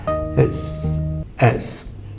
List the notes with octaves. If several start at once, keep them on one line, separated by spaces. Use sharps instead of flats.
D#2 D#3 D#5
D#2 D#3